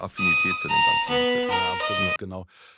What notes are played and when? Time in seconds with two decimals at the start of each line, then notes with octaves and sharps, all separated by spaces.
0.18 D#6
0.69 A#5
1.09 B3
1.50 A#4
1.81 D#5